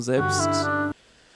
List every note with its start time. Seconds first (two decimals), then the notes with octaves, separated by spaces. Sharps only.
0.17 G2 D3 G3 C#4 F#4 G4
0.40 E4
0.63 D4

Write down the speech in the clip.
selbst